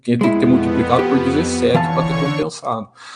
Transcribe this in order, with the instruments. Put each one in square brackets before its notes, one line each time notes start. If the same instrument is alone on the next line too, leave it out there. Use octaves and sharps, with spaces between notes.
[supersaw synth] F2 B3 [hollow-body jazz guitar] G#3 E4
[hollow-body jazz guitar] G4
[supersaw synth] D3 C#5 C#6 [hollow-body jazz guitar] E3 F5 A5